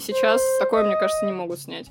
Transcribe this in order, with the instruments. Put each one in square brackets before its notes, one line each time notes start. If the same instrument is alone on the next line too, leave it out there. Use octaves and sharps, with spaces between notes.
[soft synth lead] C5
D#5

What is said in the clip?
сейчас такое, мне кажется, не могут снять.